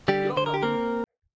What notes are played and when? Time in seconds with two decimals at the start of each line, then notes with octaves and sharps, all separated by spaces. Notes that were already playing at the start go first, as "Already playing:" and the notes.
0.08 D3 G3 G4
0.37 D3 C5
0.46 A#4
0.54 G4
0.63 A#3 C4 A#4